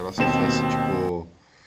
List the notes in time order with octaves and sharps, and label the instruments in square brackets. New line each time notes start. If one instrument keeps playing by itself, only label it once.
[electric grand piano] D#2 B2 C4 E7